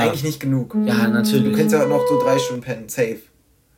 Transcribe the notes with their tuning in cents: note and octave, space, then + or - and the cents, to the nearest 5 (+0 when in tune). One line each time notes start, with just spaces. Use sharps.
G#3 +45
B4 +0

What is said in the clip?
Eigentlich nicht genug. Ja, Du natürlich. kannst ja noch so drei Stunden pennen, safe.